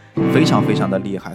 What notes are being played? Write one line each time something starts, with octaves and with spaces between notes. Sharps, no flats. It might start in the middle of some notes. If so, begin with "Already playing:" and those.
B2 D3 F#3 C4 E4